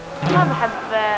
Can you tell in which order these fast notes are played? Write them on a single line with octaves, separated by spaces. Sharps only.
D3 F3 F#3 D#3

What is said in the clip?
ما بحب